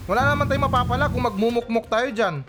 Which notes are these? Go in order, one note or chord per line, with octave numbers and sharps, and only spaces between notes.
F1 A#1 A2